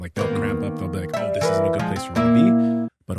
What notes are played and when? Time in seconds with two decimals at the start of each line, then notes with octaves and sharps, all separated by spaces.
0.17 D#3 A#3 B3
1.14 G3 E5
1.41 E3 A#4 B4
1.79 F3 G#3
1.96 C4
2.15 A#2 A#3 E4